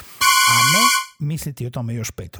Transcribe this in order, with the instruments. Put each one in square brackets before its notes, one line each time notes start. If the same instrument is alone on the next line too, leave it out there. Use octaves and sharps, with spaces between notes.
[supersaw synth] C6 C#6 F#6 D7